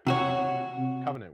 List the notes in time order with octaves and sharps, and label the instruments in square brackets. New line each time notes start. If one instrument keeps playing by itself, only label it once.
[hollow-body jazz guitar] C3 F#4 C#5